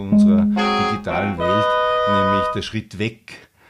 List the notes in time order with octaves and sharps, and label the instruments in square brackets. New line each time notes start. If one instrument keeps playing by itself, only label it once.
[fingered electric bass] G#3
[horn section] F#3 C4 G#4
F3 C4 F#4
B4 D#5